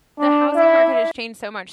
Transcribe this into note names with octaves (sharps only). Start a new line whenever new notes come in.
D4
E4